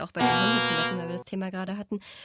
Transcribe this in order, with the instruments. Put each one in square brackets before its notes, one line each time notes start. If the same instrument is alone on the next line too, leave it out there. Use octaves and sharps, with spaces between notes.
[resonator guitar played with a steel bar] B2 B3 [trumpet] A#3